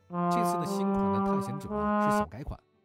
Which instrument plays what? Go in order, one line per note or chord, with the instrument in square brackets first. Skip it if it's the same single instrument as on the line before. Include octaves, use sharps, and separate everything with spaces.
[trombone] F3
G3
G#3